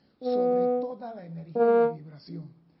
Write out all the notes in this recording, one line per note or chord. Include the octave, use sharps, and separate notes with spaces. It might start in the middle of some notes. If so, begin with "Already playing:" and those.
B3
A#3